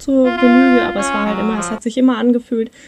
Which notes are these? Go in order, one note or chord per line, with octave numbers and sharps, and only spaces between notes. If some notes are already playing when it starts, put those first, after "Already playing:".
F4
F4
C#4
F#3
F3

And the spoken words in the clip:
zur Genüge, aber es war halt immer, es hat sich immer angefühlt,